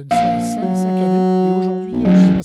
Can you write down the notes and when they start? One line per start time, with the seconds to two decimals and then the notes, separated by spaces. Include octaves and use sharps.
0.11 A#1 F5
0.63 F#3
1.92 B1
2.05 A1 F#3